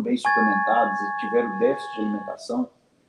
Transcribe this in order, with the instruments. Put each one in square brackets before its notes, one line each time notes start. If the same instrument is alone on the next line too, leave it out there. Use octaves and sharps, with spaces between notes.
[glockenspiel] G#5 C#6 G#6 A6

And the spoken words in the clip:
bem suplementados e tiveram déficit de alimentação,